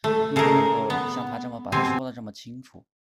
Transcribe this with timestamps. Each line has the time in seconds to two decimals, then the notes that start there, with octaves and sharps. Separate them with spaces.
0.04 A3
0.36 C#3 A3 D#4 G#4 A#4
0.90 B3
1.72 B2 C4 G4 G#5